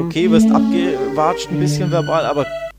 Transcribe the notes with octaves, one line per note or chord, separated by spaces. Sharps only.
A3
C#4
G4
A#4
D3
F#6
E5